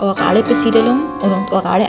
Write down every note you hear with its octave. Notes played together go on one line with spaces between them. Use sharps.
G2 F#3 A4 D5 F#5
G2 D3
C4 F4 F#4 C#5 G5 G#5
B3 C5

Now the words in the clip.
orale Besiedelung und orale